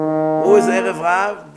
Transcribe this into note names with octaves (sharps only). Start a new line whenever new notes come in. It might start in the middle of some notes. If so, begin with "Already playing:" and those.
Already playing: D#3
A#3